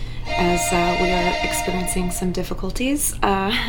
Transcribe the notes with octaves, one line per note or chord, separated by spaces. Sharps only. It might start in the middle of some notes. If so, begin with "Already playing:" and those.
D#4 F5 A#5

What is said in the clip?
as uh, we are experiencing some difficulties uh,